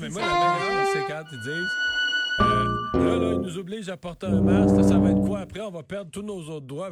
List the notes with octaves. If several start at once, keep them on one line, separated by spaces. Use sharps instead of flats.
F4
G4
F#6
A#1 A#2 G#3 D6
F2 B2
B1 G2